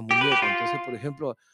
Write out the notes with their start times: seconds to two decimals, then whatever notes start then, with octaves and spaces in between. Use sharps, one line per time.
0.11 G4
0.21 B4
0.32 G4
0.42 F4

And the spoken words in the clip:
muñeca. Entonces, por ejemplo,